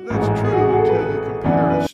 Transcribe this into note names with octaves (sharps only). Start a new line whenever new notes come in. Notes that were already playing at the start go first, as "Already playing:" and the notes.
Already playing: F#4
A1 G#2 G#3
G#4
F#4
G#4
F#4
A4
B4
G#4
F#2 E3 B3 D4
B4